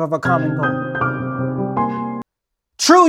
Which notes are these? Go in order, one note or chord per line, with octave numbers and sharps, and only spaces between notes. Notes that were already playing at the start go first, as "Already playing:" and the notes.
C3 F6 G#6
D#3
C4 D#6 G6
C4
G6
C3 D6 F6
C3
C3
G3
A#3 G#5 C6
A#3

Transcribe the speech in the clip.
of a common goal. True